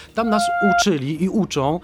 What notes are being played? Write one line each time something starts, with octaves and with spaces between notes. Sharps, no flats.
F5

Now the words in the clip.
Tam nas uczyli i uczą,